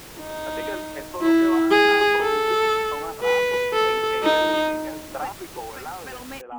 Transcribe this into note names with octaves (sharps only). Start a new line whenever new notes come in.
D#4
E4
G#4
A4
B4
A4
D#4